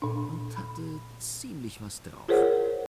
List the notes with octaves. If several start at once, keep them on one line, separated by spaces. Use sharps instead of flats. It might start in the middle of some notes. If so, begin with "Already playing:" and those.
A#2 D4
B5
F4 G#4 A#4 C5 C#5 F#5